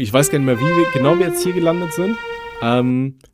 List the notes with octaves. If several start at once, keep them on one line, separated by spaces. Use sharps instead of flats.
G4
C5
F4
A#4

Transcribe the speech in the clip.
Ich weiß gar nicht mehr, wie wir, genau wir jetzt hier gelandet sind. Ähm,